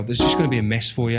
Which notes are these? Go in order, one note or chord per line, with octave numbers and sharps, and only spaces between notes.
F#3 C#4 D#4 F#4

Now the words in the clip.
There's just going to be a mess for you.